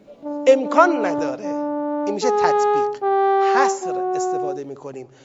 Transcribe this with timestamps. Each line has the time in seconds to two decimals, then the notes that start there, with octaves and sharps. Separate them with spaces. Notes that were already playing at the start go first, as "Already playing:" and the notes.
0.23 D4
0.62 D4
1.43 D4
2.22 G#4
3.02 G4
3.82 F#4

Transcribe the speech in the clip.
امکان نداره. این میشه تطبیق. حصر استفاده می‌کنیم.